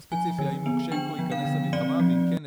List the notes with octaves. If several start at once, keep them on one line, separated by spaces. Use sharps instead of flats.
F3 G#5
D3
B3
D4 G5
F3
F5
D3
C4 D5
F3